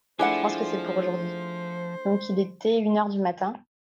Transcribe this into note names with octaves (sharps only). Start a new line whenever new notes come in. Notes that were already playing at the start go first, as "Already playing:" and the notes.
F3 A3 D4 E4 G#4 C5 F#5